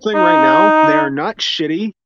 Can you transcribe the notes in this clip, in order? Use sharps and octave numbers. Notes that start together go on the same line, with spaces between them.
D#4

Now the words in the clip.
something right now. They are not shitty.